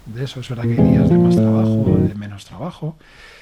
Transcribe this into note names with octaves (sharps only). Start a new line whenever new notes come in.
A#2
D1 E2 C3 G#3
A#2 F3
A2
A1 F#2 D#3